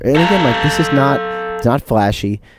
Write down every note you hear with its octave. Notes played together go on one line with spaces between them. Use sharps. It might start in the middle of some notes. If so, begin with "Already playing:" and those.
A4 F5 A5 A#5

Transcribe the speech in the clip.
And again, like this is not it's not flashy.